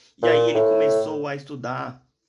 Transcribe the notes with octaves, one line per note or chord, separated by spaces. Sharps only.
A#2
A2